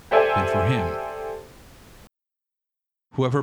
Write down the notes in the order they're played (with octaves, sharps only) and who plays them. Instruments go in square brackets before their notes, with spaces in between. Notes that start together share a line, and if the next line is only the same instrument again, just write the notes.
[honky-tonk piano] G4 A4 C5 D5 E5 G#5